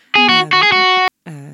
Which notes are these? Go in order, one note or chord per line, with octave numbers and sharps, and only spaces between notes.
G#4
F#4
F#4
G#4
F#4